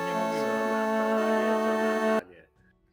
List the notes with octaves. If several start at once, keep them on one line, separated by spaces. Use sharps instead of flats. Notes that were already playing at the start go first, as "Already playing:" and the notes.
Already playing: C#4 A4 C#5 A5
A3
A3
D#4 F#4 A4 D#5 A5
A3